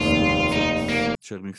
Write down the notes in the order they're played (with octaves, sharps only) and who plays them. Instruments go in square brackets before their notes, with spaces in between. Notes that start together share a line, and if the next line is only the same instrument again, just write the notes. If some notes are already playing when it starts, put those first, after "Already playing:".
Already playing: [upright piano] F1 D#2 D#3 [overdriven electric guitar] F4
[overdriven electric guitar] D#4
A#3